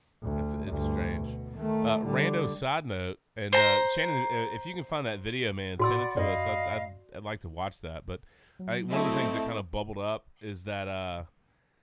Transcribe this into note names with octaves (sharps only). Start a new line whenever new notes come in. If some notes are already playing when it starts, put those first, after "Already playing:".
D2
D2 G2
B2
D#3 A3
D3 G3
C5 A#5
A2 F#4 D5 F#5 B5 C6 E6
F#2 D5 D#5 F5 B5
F#3
A3 C4 E4 D#5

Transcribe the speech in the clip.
it's it's strange. Uh, rando side note, and uh, Shannon, uh, if you can find that video, man, send it to us. I'd I'd, I'd like to watch that. But I, one of the things that kind of bubbled up is that uh,